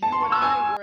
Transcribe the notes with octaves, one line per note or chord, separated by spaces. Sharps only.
A5
C6
C#6
E6
G#5